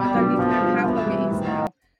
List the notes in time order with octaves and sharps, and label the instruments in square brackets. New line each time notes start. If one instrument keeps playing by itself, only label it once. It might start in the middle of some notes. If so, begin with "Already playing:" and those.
Already playing: [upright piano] B2 [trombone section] G3
[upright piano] F#3 B3 D4 F4
[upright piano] B2 [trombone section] F3
[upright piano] G3 B3 D4 F4
[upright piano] B2 [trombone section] E3
[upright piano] G3 C4
[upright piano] A2 [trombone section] D#3